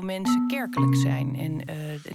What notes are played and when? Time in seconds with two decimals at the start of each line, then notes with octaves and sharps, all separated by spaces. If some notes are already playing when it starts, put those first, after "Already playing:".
0.25 B3 E6
0.77 C3 C#4